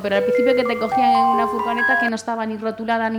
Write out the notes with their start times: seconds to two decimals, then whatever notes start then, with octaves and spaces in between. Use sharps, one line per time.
0.15 B4
0.35 C7
0.66 D6
0.92 G5
1.15 C6
1.34 G#4
1.59 B5
1.79 G#6
1.91 F5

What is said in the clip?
Pero al principio que te cogían en una furgoneta que no estaba ni rotulada ni